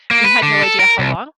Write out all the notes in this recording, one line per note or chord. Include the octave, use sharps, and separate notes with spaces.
A#3
B4
D3
A4
A#4
C2